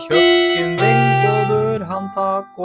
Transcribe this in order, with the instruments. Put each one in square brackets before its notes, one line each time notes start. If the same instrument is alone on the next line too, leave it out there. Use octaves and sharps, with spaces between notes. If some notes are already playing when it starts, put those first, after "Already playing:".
[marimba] F4 [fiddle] E5 F#5
[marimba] C3 [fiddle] G4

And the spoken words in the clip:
kjøkkenbenk og dørhåndtak